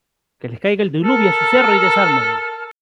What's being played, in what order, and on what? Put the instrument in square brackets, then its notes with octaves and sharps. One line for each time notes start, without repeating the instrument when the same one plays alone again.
[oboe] A4 [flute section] A#4 A5 F6